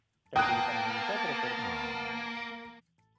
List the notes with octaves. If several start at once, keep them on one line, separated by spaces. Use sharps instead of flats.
A#3 B3 G5 A5 D#6 F#6